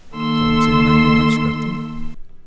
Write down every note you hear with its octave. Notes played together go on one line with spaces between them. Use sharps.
D#3 A#3 A4 C6 E6